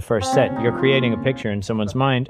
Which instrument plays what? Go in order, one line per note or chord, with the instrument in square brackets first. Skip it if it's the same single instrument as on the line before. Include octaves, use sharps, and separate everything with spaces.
[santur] C4
[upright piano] C3 [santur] C#4
[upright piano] C3
[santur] D#4
[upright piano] F3
[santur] F4
[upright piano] A#3
C3
C3